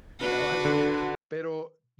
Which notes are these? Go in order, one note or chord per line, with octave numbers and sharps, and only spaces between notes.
D4 F#4 B4
D3